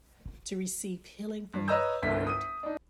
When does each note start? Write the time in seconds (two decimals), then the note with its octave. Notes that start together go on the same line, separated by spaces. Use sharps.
1.54 G2
1.68 B4 C#5 D#5 A#5 E6 G6
2.02 G1 C2 D3 B6
2.27 D#6 D#7
2.63 D4 D#4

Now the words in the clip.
to receive healing for your heart,